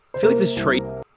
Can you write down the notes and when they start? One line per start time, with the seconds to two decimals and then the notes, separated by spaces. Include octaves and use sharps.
0.14 C5
0.23 C3 A#3 A#4
0.56 C2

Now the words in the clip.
feel like this trade.